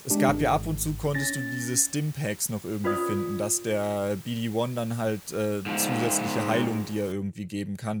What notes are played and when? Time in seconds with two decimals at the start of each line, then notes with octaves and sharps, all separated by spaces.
0.10 G#3 D4 G4
0.28 G#1
1.15 C#4 A6 A#6
2.84 C#4 F4 B4 C5 D5 D#6
5.66 G#2 F3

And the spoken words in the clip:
Es gab ja ab und zu konntest du diese Stimpacks noch irgendwie finden, dass der BD-1 dann halt äh, zusätzliche Heilung dir irgendwie geben kann.